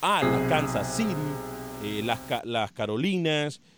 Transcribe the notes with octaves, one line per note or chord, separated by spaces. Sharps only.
B1 C3 G#4 C7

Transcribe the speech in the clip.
Ah, la Kansas City, las, las Carolinas,